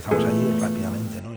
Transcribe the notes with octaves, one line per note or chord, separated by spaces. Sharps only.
A#2 E3 A3 B3 G#4 A4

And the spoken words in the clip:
estamos allí rápidamente, ¿no?